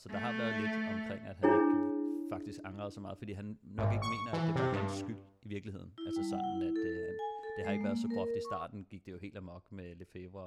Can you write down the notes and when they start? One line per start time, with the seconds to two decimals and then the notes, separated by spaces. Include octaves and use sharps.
0.11 A3
1.43 D4 E4 G#4 C#5
3.78 G#1
4.02 C#6
4.33 E3
4.56 C3
4.72 G2
5.98 E4
6.16 G3
6.31 F#5
6.44 E4
6.76 A4
7.19 G#5
7.43 A4
7.64 G#3
7.81 A#3
8.10 A#4
8.45 C#6